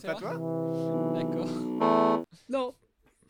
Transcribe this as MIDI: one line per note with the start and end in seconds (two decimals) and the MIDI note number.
0.21 1.65 48
0.21 1.65 52
0.93 1.80 35
1.80 2.18 40
1.80 2.15 57